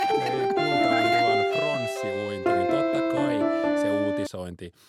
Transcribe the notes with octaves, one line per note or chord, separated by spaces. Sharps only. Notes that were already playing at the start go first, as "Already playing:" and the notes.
Already playing: G5
A4
G4
F4 F5
D4
E4
F4
G4
E5
C5
F4 C5
E4
E4
D4
E4 D5
D4